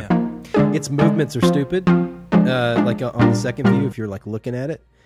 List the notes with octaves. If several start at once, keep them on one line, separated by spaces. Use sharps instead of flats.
F3 A#3 D#4
D3 G#3 D4 G#4
D3 G#3 D4 G#4
F3 C4 F4
F3 C4 F4
F3 G#3 D4
F3 G#3 D4
A#2 G3 D4 F4 A#4
A#2 G3 D4 F4 A#4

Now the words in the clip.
yeah. its movements are stupid. Uh, like uh, on the second view, if you're like looking at it,